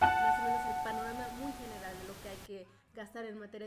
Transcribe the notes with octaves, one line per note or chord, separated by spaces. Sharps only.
F#5 A5 F#6